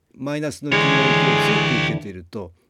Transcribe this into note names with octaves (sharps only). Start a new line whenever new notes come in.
D3 E3 G#3 G4 C#5